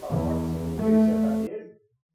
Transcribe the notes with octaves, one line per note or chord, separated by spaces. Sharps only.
E2
A3